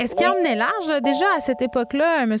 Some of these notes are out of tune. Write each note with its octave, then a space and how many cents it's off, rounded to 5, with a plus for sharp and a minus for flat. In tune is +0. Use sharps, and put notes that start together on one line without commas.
D5 +0 F5 +15
D5 -20 F#5 -20 A5 +0